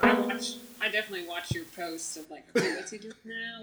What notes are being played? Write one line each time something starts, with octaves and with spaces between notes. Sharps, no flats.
G#3 A#3 B3